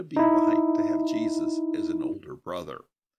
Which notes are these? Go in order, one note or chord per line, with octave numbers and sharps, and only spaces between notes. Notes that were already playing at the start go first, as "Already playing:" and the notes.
D#4 E4